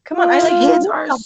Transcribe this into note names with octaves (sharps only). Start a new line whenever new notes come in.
F4
F4